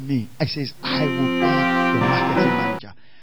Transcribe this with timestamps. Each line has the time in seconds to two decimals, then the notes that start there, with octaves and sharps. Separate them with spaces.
0.83 F3 C4
1.42 F4 G4 C5
2.01 C2 C3 D5
2.35 E3 F#3 B3 B4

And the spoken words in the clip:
me. I says, I will be your marketing manager.